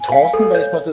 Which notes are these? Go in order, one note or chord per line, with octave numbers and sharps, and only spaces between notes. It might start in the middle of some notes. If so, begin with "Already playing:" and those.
Already playing: G#5
F5
A4
C#5